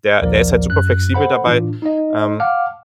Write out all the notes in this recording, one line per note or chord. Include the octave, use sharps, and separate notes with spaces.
A#1 D#2 F3 A#4 D5
F#2 F#6
A4 C5 F#5 B5
A2 E3 D4 F4
D#4 D#5
F5 F#5 A5 D6 F6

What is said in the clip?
Der der ist halt super flexibel dabei. Ähm,